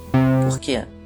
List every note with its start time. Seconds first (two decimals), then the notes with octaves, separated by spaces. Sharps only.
0.14 C3